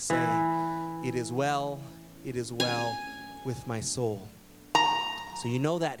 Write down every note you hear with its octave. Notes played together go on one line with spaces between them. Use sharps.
E3 E4
G#5
A#5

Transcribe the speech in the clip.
say, it is well, it is well with my soul. So, you know that